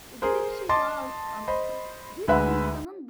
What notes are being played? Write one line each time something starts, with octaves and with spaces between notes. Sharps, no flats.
G#4 A#4 C5
D#5 A5 C6 D6 A6
C5 D#5 B5
D2 G#3 B4 E5 F#5 B5